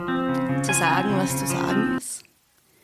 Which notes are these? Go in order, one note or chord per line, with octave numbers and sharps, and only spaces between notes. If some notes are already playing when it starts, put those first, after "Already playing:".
Already playing: F3
C4
C#3
C#3
F3 G#5
C4
C#3
C#3
F3
C4